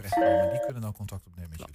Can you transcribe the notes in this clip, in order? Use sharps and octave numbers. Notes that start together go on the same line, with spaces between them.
E4 C#5 D5 F5